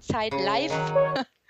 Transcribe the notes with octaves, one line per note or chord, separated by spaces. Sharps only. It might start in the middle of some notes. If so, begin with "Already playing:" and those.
C#3
D#3 F#3
C#5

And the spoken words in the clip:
Zeit live